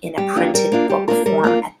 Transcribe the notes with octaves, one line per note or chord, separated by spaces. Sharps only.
G3 G4
A#3 D4 F4
G3 A#4
A#3 D4 F4
G3 G4
A#3 D4 F4 A#4
G3 A#4
A#3 D4 F4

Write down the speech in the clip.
in a printed book form at